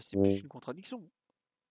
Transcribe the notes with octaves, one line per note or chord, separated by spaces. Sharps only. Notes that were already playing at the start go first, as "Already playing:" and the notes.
G2